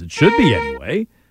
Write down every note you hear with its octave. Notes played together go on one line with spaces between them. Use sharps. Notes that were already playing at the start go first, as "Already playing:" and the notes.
A#4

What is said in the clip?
It should be anyway.